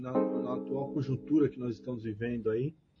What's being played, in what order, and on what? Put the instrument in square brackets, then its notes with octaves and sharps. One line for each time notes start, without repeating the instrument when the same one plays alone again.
[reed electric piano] G3 C4 D#4 G#4 A4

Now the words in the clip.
na, na atual conjuntura que nós estamos vivendo aí.